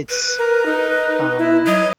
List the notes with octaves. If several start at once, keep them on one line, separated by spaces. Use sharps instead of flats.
B4
A#4
D#4
E4
F#3 D#5